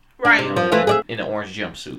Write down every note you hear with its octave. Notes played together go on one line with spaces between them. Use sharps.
D4
C3
F3
E3 A3 F4
G#4 D5 E5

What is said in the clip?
right. you know, in, in, in an orange jumpsuit.